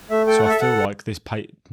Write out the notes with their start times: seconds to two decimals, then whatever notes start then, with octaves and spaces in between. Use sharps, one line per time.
0.10 A3 E5
0.27 A4 G5
0.38 F#5
0.45 A4 E5
0.60 A4 F#5